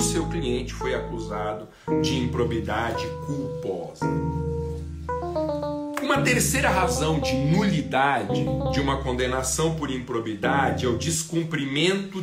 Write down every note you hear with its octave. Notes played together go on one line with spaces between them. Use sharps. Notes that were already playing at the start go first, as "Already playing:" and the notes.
Already playing: A1 A2 E3 G#4
A4
E2 C3 D#3 A#4
B4
D#2 C#3 E3 A#4
B4
F4
D#4
D4
D4
D2 C#3 E3
C4
B3
C4
C#4
C4
C#2 C3 D#3 B3
C4
C#4
C4
F2 D3 C4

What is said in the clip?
seu cliente foi acusado de improbidade culposa. Uma terceira razão de nulidade de uma condenação por improbidade é o descumprimento